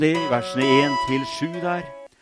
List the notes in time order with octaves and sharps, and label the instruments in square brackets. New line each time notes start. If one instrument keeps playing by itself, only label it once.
[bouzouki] F#3 [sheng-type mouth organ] B5
[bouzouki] E4 [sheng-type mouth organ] B5
[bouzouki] E4
C#4